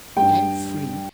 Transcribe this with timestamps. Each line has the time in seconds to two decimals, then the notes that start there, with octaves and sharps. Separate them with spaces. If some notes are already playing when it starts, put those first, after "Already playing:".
0.17 G2 G3 G5